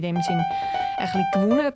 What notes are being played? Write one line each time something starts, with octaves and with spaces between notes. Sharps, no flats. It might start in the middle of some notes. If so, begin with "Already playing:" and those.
G5
F#5
G5
G5
G5
F#5
G5
F#5
G5
D5
D5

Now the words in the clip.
dem Sinn ein gewonnen.